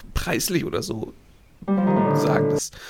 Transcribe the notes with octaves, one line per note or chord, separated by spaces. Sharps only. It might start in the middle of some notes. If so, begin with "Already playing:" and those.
G3
F3
D#3
A2
D3